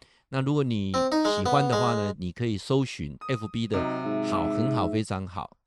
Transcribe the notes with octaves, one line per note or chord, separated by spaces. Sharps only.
C4
D#4
G#3
B3
G#3
D#6
C3 F#3 D#4
G#2 E5